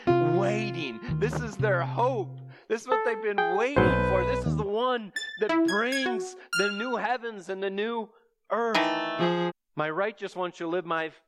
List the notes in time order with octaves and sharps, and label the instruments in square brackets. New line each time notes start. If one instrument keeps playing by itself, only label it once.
[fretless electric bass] C3 C4 [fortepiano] F4
[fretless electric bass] D2 D#3
C3
[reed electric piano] A4
G#4 G5
[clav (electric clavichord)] A#1 G#2 F#3 [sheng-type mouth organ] B4 [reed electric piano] C5 G6
[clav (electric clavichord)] B1
[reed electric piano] D#2
[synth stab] A6
E4
G#6
G#6
F#4
F6
[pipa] D#3 E3 A3
[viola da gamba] F3 G#4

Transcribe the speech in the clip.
waiting. This is their hope. This is what they've been waiting for. This is the one that brings the new heavens and the new earth. My righteous one shall live my,